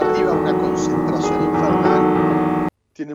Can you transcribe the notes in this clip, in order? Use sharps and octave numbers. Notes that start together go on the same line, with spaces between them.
E1 F#4 A4
D#3
E2
F#3
E1
D#3
E2
F#3
E1 G#4
D#3
E2
F#3
E1 F#4 A4
D#3
E2
F#3